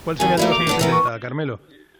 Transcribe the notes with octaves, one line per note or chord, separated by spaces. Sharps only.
F2 D#3 G#5
A3 A#3 E4 F#4 A#4 D5 F5
D6 F7
B3 D4 D#4
E2 E3 B3 A#4
C#6